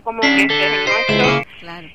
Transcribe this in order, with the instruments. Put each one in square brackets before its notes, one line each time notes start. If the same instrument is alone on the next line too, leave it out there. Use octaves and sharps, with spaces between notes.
[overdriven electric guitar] D#3 C#4 [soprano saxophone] D4 [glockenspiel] B6 C7 E7
[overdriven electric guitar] D3 [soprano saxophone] A4
[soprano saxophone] C5 [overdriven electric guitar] D#5 [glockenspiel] C7 D7
[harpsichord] C#2 [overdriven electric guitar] E4 [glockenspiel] E7
[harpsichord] C#3 A#3 [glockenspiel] C#7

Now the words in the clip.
como que este es el nuestro Claro.